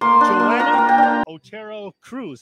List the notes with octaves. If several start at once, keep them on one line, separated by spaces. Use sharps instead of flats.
A#3 C6
D4
A#3
F4 A#5
A#3 G5
G5
D4 A#5